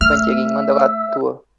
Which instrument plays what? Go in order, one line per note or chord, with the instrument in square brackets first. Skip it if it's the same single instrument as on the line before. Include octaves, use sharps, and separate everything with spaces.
[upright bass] A3 [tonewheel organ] E5 [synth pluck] F6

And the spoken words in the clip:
Bem, Tiaguinho, manda lá a tua.